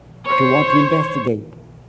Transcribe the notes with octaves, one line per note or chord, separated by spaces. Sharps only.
C5 C#5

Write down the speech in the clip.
to want to investigate